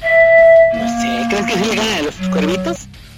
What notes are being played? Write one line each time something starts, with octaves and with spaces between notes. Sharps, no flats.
E5
A#3
F#3